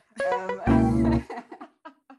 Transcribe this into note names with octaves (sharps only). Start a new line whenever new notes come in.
C#5
B4
B4
C#2 B2 A#3 C#4 E4 G5